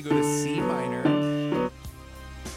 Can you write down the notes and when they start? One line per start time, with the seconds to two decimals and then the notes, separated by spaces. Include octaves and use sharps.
0.10 D3 A4
0.58 F#3 B3
1.05 D3 D5
1.52 F#3 B3